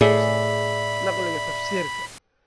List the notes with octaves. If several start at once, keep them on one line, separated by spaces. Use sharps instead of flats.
A2 G#4 D5 E5 B5